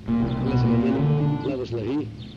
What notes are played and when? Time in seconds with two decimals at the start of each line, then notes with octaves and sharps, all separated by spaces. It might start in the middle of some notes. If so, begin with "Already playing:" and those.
0.08 A#2
0.22 C2
0.46 B2
0.64 A#2
0.99 D3
1.20 D4